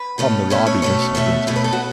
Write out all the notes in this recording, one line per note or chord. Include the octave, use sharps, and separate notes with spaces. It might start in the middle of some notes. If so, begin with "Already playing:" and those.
Already playing: B4
B2 A3 C#4
B2 A3 C#4 C#5
C#5
B2 A3 C#4 C#5
B2 A3 C#4 E5
B2 A3 C#4 C#5
B4
A4
F#4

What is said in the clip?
把我们的 lobby 跟洗衣店结合。